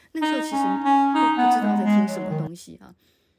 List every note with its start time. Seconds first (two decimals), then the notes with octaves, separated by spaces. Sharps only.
0.22 D#4
0.53 C#4
0.84 C#4
1.15 D#4
1.38 B3
1.61 G#3
1.84 G#3
2.08 F#3
2.30 D#3